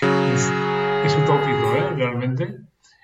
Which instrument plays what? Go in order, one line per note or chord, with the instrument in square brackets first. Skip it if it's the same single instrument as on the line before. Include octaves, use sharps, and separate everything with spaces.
[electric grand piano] C#3 F#3 [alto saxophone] G#4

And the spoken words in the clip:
es, es utópico, ¿eh? Realmente.